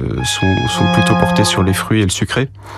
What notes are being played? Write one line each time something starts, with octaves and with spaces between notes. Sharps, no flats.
G#5
F3